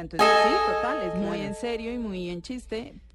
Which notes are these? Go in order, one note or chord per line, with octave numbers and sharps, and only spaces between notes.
A4 D#5 G#5